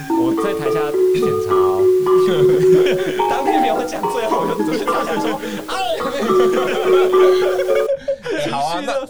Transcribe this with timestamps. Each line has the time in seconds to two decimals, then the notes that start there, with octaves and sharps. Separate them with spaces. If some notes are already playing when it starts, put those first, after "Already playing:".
Already playing: C#4
0.10 E4
0.37 A4 C#6 D#6
0.66 A4
0.94 F#4
1.22 A4
1.50 F#4 C6 D6
1.79 F#4
2.06 F#4 C6 D6
2.36 F#4
2.63 F#4
2.91 C#5
3.19 G#4 G#5 A#5
3.47 D#4 F5 G5
3.76 B4
4.03 G#4 A#5 C6
4.31 G#4 B5 C#6
4.59 D#4
4.88 B4 C6 D6
5.17 D#4
5.45 B4
5.72 B4
6.00 B4 C#6 D#6
6.23 D#6
6.28 F#4 D6 E6
6.56 B4 C#6 D#6
6.85 F#4 C#6 D#6
7.13 F#4 C6 D6
7.42 B4
7.70 A4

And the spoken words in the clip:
我在台下检查哦。当天没有讲，最后我就直接跳起来说：“啊！”好啊， 那